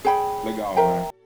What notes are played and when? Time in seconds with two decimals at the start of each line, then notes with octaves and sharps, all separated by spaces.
0.05 G#4 C#5 G5 B5
0.76 A#4 E5 G5 A#5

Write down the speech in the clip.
legal, né?